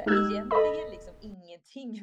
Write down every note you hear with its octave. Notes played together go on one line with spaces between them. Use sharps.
G#3 D#4 G4 E6 F#6 G#6
A4 D#5 B5